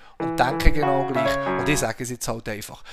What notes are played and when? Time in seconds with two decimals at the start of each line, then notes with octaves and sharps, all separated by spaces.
0.20 E3
0.51 E3
0.83 C#3 F#4
1.15 C#3 E5
1.25 C#5
1.46 F#2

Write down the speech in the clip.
und denken genau gleich. Und ich sage es jetzt halt einfach.